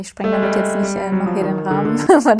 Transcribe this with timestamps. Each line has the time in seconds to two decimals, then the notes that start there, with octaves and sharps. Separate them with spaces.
0.24 A3
0.32 G#3
0.42 G3
0.52 G#3
0.83 G3
0.96 G3
1.12 F#3
1.26 F3
1.41 D#3
1.71 D3
1.85 D3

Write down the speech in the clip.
ich spreng damit jetzt nicht äh, noch hier den Rahmen